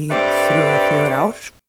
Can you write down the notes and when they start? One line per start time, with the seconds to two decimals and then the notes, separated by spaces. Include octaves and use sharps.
0.09 G2 A3 C4 B4 D5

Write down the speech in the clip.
þrjú eða fjögur ár